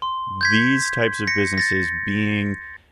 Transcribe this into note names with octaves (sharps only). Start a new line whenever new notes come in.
C6
G6 G#6 B6
A#6 B6 C#7
A6 A#6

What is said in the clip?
these types of businesses being